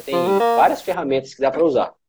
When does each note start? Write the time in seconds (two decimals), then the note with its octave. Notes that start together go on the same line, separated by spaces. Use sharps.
0.13 F3
0.27 G3
0.40 A#3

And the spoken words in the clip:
Tem várias ferramentas que dá para usar.